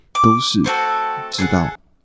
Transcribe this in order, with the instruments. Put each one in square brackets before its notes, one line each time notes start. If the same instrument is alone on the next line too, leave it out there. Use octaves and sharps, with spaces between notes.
[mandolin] D6
A3 C4 F#4 A4
G#4 A4 E5 F#5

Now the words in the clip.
都是知道